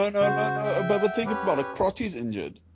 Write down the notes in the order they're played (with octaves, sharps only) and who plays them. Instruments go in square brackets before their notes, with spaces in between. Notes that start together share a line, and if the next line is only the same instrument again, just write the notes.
[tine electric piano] C#3 G#4 [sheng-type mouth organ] F#4 C5
[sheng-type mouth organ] E5 G5
[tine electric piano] F#5
[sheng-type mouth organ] C#4 G4 B4